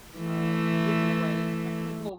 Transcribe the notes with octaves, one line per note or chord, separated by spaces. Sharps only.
E3 A3